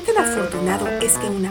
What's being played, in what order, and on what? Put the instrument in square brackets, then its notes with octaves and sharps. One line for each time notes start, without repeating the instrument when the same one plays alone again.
[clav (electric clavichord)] A#3
F3
D3
G2
A3
E3
B2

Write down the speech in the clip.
tan afortunado es que una